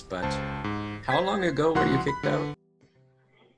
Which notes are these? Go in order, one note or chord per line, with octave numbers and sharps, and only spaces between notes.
C#2 C5 A5
G#2
C5 G#6 B6
C2 E3 F#4 F#5 C6 F#6
B5
D3 B4